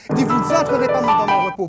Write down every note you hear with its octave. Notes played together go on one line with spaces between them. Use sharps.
E1 E2 D3
B5 E6
D5
B4
B4
D5
B5
A5 D6
G5 B5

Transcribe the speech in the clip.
Il dit, vous n'entrerez pas dans mon repos.